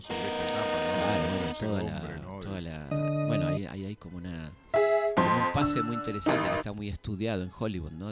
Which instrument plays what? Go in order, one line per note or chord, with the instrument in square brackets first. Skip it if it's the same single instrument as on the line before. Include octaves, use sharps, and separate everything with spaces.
[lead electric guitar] B3 A#4 [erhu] D#4
[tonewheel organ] D3 D#5
[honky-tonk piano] G#4 E5
F2 F3 C6
D3 E6
A1 D#3 D#4